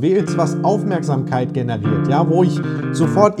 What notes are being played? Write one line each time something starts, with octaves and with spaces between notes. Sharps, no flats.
D#3
D3 F3
D3 F3
F3
C3 D#3
D3
C3 D#3
A#2 D3